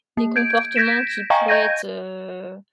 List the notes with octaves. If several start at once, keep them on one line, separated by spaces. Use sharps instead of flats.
A#3
G6 G#6 D7
G6 G#6 A#6 B6 D7 E7
D#5 F5 G5 G#5 A#5 C#6
D#5 G6 G#6 A#6 D#7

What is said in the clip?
comportements qui pourraient être